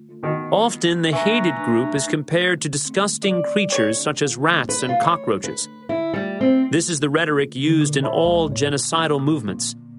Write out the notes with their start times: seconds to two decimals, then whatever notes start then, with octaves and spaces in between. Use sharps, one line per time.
0.23 B2 D#3
1.12 D4 B4 E5 G#5 A#5 C#6
3.23 D5
3.72 C#5
4.69 B4
4.89 F4
5.02 C#5
5.44 B4
5.89 E4
6.14 G3
6.41 C4
7.64 D3
7.86 D3
8.03 C5 C#5 E5 A5 B5
8.25 C#2 G#3
8.49 A2 C#5